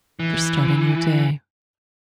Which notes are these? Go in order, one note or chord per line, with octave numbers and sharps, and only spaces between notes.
E3